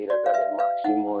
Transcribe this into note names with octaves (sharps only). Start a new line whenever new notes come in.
F#4 D5
F5
B4 E5
B4 F5
D#4 F#5